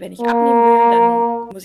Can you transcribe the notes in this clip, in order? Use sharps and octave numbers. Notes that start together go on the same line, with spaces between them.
A#3